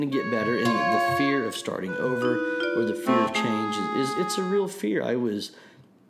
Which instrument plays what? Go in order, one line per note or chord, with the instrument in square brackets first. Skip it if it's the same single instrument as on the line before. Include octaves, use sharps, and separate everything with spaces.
[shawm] C#5
[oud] F4
[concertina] B4
[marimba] D#4 E4
F4 D5
[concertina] A3 C4
[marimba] A3 [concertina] G#4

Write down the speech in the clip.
to get better and the, the, fear of starting over or the fear of change is, is it's a real fear i was